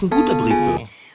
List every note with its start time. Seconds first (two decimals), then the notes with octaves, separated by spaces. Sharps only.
0.11 B3 A4 A5
0.31 B3
0.50 F4 G#4 G#5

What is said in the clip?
ein guter Brief wird.